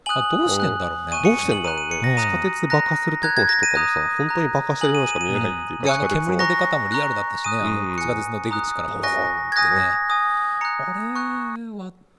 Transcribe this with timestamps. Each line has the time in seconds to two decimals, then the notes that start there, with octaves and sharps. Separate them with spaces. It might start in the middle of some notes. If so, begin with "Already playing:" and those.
0.06 G#5 D#6 F#6 F#7
0.59 G#5 F#6
1.12 G#5 C#6 F#6 D#7
1.25 C#7
1.39 D#7
1.51 F#7
1.64 A#5 F#6 D#7
1.78 D#7
1.91 C#7
2.04 A#6
2.17 A#5 D#6 F#6 D#7
2.70 A#5 F#6 A#6
3.23 A#5 F#6 G#6
3.37 G#6
3.49 A#6
3.63 D#7
3.76 A#5 D#6 F#6
4.29 A#5 D#6 F#6
4.81 G#5 D#6 F#6 F#7
4.95 D#7
5.07 D#7
5.21 D#7
5.34 A#5 D#6 F#6
5.87 G#5 C#6 F#6 C#7
6.39 A#5 C#6 F#6 A#6
6.92 A#5 C#6 F#6
7.44 G#5 D#6 F#6 D#7
7.98 G#5 F#6 C#7
8.51 A#5 D#6 F#6
9.03 G#5 C#6 F#6 A#6
9.52 G#6
9.56 G#5 D#6 F#6 A#6
10.08 G#5 D#6 F#6
10.61 A#5 F#6 C#7
11.15 G#5 C#6 F#6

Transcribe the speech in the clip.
あどうしてんだろうねどうしてんだろうね、うん。地下鉄で爆破するとこの日とかもさ本当に爆破してるようにしか見えないっていうか、であの煙の出方もリアルだったしねあのうん。地下鉄の出口からボボーンコンってね。あれは